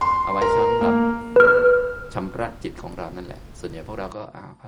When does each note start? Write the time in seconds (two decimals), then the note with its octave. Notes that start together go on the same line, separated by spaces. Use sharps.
0.01 C6
0.41 A#4
0.81 A#3
1.36 B4 F6